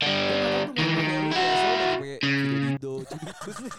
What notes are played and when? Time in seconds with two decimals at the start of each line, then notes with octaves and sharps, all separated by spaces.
0.02 D3 G3
0.78 D#3 E3
0.99 D#3
1.32 E4 F#4
2.23 C#3